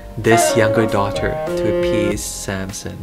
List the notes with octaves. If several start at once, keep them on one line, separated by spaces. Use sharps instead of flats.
F4
D#4
C#4
A#3
C#4
D#3
F3